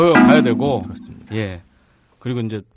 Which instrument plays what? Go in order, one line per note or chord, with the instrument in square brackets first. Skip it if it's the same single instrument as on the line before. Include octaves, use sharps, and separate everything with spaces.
[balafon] G3 A3 B3 C4 D#4 F4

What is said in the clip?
봐야, 봐야 되고. 그렇습니다. 예. 그리고 이제